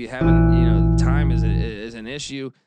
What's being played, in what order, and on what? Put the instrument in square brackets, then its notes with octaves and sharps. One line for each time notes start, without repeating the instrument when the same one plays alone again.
[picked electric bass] A#1 E3